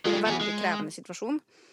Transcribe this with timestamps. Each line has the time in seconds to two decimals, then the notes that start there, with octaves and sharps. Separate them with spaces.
0.05 G3 G#3 F4 A4
0.26 B3 G#4
0.41 G#3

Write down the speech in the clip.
veldig krevende situasjon.